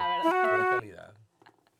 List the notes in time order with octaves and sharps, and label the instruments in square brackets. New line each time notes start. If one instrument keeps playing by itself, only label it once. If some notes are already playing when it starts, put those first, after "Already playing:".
Already playing: [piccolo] B5
[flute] E4
[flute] F#4 [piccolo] F#5
[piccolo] E5
F#5